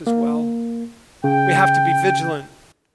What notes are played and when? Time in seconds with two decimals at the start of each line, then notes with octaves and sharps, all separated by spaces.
0.07 A#3
1.24 C#3 G5